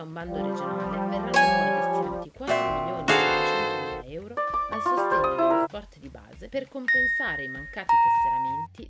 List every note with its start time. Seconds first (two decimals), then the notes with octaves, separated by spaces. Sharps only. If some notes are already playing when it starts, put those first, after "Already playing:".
0.23 F3 G3
1.34 C#5 G#5
2.47 A#2 C4 F#4 C5 D5 E5
3.08 D#3 B3 D4 F#4 G#4 A4 C5 F5
4.37 D5
4.54 D6
4.72 C#6
4.86 F4
4.97 G3
5.11 C5
5.24 D#6
5.38 E4
5.50 A#4
6.88 A#6
7.89 A#5